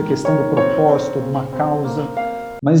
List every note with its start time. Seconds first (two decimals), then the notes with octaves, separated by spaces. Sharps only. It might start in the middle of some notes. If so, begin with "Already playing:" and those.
Already playing: D#3
0.25 D#3 C#5
0.57 C4 C#5
0.89 C4
1.21 C#3
1.53 C4
1.84 A#3
2.17 A#3 F5